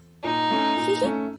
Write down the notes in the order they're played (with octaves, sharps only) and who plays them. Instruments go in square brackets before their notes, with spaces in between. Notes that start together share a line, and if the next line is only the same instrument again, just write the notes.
[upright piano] A#2 [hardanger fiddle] D#4
[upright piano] A3 C#4
A#2
A3 C#4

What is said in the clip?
嘿嘿，